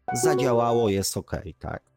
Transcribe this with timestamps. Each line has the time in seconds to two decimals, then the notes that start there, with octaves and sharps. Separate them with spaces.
0.08 F#5
0.23 F#4
0.38 B4
0.53 D5
0.68 F#5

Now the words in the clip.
Zadziałało, jest ok, tak.